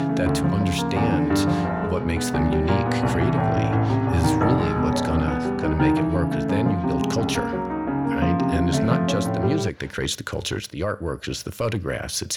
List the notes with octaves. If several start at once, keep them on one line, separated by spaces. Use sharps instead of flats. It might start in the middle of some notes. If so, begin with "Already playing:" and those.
Already playing: C#3 E3
A3
D2
F3
C#3
A#3
E2
D3
G2
F3
G1
G#3
B2
B3
E2
G3
A#2
B3
C2
E3
A2
A1
A1
C3
E2
D#3
F1
G#3
B2
C#4
E2
B3
G3
D#4
D#3
E3
C#3
A3
F#2
F3
C3
G#3
C#2
A#3
F#3
D#4
C#3
A#3
F3
C3
C3
A3
F3
C#4
A2
G3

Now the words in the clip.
that to understand what makes them unique creatively is really what's gonna gonna make it work. Because then you build culture. Right. And it's Right. not just the music that creates the culture, it's the artwork, it's the photographs, it's